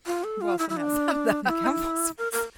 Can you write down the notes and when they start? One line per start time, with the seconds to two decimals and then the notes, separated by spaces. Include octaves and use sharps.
0.06 F4
0.24 A4
0.41 F4
0.59 E4
0.69 E4
0.77 D4
1.47 E4
2.18 A#4
2.32 A#4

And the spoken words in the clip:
Vad som helst hända. det kan vara som helst.